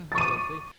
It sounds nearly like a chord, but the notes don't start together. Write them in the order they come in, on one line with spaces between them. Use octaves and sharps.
A6 C#6 D#7 D6